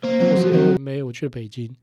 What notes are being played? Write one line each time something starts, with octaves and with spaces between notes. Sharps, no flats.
A#3 C5
F#3 C4
F3 F#4
D#3 F#3